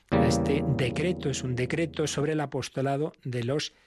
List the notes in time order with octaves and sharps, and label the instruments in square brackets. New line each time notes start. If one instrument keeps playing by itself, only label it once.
[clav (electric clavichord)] E2 C#3 G3 A#3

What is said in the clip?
a este decreto, es un decreto sobre el apostolado de los